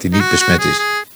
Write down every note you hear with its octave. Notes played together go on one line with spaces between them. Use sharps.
D#4
F#4
F#4
G#4
G#4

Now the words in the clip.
hij niet besmet is.